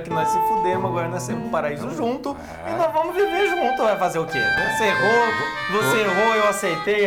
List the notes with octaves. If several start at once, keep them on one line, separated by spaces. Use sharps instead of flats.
A4
B2
A#3
G5
G5
A5
C5
D#4
D5
F4
G4
G#4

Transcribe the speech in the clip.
que nós se fudemos, agora nós temos paraíso junto é. e nós vamos viver junto. Vai fazer o quê? Você errou, vou- você vou- errou, eu aceitei,